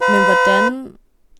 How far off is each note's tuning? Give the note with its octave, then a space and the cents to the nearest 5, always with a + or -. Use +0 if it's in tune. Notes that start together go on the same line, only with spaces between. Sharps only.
B4 +45 F5 +0 B5 -40